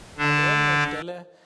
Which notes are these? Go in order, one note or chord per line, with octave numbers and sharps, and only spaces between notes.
D3 D4